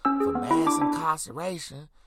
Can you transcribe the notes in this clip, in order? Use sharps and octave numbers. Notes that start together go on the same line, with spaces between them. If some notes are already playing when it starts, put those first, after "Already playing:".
C#4 E6
G#4
B3
E4
D4 D6
D4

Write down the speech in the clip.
for mass incarceration